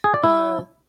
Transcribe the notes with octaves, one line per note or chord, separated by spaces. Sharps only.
G#4
D5
E4